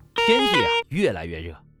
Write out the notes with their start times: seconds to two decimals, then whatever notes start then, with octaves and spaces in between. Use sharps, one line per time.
0.18 A#4
0.39 G#4
0.54 B4
0.60 A#4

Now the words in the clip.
天气啊越来越热，